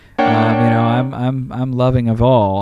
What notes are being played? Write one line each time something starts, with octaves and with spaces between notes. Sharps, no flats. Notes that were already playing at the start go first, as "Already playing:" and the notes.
A#3 D4 C#5 F#5 G5